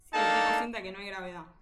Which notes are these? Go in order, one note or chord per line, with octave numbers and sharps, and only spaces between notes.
A#3 D4 D#4 A4 F5 A5